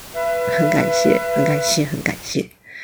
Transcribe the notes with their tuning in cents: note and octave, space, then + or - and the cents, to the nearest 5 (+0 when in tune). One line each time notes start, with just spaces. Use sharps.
B4 +0 E5 +35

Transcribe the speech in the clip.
很感谢，很感谢，很感谢。